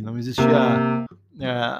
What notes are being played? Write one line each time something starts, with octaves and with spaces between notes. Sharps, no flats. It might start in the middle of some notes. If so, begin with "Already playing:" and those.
C3 A#3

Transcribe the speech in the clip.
não existia